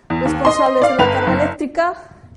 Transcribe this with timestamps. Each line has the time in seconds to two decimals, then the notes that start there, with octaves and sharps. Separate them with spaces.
0.10 E2
0.25 D#2
0.45 D#5 C6
0.82 D5 F5
0.99 G1 B4 F7
1.27 F#1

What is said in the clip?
responsables de la carga eléctrica,